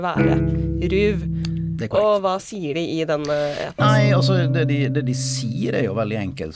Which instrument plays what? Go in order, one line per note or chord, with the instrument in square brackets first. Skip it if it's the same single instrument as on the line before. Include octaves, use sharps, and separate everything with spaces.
[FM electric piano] C#2 G#2 E3
[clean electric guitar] C3 C#4 D5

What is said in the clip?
å være Ruv. Og hva sier de i denne e-posten? Nei, altså det de, det de sier er jo veldig enkelt